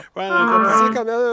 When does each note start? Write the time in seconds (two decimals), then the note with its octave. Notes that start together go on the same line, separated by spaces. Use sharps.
0.30 F4
0.39 A#3
0.49 A3
0.58 G3
0.68 A3